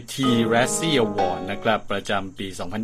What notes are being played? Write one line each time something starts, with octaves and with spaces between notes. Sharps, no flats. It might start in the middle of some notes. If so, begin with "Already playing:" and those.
D#3 G#3 A3 D#6
C#4 F#4 G4